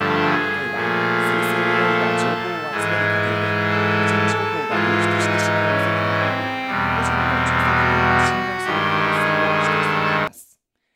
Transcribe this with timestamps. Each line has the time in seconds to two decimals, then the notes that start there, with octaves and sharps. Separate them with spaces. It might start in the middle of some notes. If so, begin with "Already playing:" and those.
Already playing: G2 D3 F3 A3 A4
0.26 G#4
0.74 A#2 F3 A3
1.73 A4
2.71 G#2 E3 G#3 G#4
3.71 A4
4.69 G#2 E3 G#3 F4
5.19 D#4
5.68 C#4
6.18 C4
6.67 E2 B2 G3
7.16 C4
7.66 F#4
8.65 G2 D#3 G#3 G4
9.14 G#4
9.64 A4